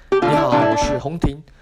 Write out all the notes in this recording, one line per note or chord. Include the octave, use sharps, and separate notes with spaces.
G4
D3 A3 F4
D4
E4
C3 E3 G3 D4
E4
D4
B2 A3